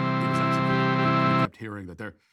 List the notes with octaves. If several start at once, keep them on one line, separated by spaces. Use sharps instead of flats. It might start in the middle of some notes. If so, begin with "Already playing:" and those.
Already playing: C3 E3 G3 C4
E4
G4
G4
E4